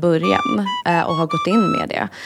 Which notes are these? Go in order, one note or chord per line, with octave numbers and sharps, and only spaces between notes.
D6
B5
A5
C#6
D6
E6